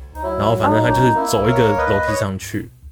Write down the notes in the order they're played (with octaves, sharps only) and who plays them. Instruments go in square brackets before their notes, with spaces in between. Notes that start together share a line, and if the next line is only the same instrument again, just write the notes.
[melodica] D#4
[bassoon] F#3 [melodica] E4
[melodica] D#4
[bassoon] A#3 [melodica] E4
[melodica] A#4 C#5
B4 D#5
C#5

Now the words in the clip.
然后反正它就是走一个楼梯上去，